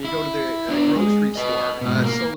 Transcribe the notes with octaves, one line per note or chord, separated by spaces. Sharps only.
E4
B3 D4
G#3
B4 D#5
G#2 B2
A#3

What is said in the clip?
you go to the uh, grocery store. Uh, so